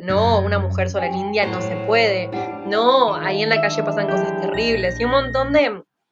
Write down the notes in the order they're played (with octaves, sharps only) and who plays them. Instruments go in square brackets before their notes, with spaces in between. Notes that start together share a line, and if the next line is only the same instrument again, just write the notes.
[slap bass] F#2
[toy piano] G4 G5 G#5
[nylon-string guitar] A2 F#3 C5
[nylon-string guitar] G3 D4 [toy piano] E4 F#5 B5
[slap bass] D#3 [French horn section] F3 G#3
[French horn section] E3 G#3 D4 [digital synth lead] E5
[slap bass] F#3 [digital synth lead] G4
[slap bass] A#1 [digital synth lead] A#6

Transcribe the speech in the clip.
No, una mujer sola en India no se puede. No, ahí en la calle pasan cosas terribles. Y un montón de,